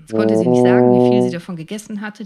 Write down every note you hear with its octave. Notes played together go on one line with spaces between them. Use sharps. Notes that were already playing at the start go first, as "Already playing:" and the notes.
A2
B2